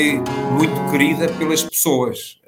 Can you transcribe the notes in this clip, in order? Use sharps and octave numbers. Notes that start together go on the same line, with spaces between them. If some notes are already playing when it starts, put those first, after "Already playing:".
Already playing: C#2
B2
C#2 C#3
F#3
C#3 A3
F#3
C#2
F#3
D#3 B3
E3